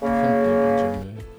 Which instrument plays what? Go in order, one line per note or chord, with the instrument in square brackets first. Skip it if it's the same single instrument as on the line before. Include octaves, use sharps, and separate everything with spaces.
[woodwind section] C#3 A#3